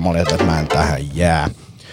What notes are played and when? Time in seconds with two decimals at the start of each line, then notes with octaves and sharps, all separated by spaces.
0.24 A4 C5 E5 D#6
0.39 A#3 C#4 D4 F4 G4
0.58 A#1 C7
0.70 A4 C5 F5 F#5 B5
0.81 G#3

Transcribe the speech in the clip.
Mä olin, että mä en tähän jää.